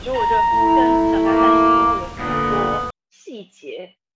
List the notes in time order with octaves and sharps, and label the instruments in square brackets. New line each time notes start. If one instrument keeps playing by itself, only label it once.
[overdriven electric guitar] A#5
[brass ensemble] A3 E4
[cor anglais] A#3
[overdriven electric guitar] A#2 [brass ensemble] D3 [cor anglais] B3